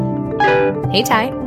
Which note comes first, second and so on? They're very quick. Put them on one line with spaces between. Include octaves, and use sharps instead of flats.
G#5 G4 B4